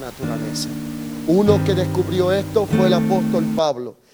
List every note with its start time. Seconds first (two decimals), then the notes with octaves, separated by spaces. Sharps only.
0.22 D#3 A#3 D4
1.46 G2 D#3 G3 C4
2.70 D#3 A3 C4